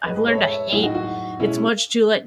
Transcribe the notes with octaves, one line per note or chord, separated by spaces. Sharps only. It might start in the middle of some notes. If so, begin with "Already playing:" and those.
A2 G#3 B4 D#5
G#4 B4
A4 C#5
C#5 E5
A2 F#3 E4 G#4
D#4 F#4
D#4 F#4
B2 G#3 C#4 E4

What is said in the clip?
I've learned to hate. It's much too late.